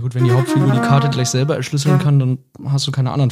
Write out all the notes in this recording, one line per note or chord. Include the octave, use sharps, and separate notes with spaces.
F4
F#4
F4
D#4
F#3
G#3
A#3
F#3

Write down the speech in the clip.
gut, wenn die Hauptfigur die Karte gleich selber entschlüsseln kann, dann hast du keine anderen